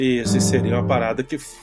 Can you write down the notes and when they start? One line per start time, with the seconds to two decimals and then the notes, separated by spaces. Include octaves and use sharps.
0.25 F2 G#2 G3